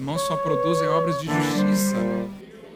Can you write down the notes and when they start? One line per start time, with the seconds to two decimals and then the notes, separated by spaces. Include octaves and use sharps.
0.14 C#5
0.44 B4
1.27 D3 E3 A#3 D4 A4
1.57 G3 C5
1.95 A#2